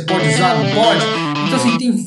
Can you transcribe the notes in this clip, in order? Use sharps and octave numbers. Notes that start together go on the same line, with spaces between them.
E3
A3
B3
A3
G3
D3
E3
A3
E3
D3
D3
E3
B2
E3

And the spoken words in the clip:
pode usar, não pode? Então, assim, tem